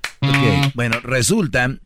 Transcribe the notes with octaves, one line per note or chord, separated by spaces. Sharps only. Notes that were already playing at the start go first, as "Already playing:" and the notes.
C#3